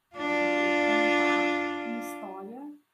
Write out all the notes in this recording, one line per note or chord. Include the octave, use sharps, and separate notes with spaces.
D4 F4